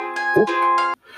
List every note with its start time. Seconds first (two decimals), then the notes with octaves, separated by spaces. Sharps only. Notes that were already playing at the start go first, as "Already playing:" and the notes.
Already playing: C4 F4 G#4
0.16 G#5
0.47 C4 F4 G#4
0.78 F5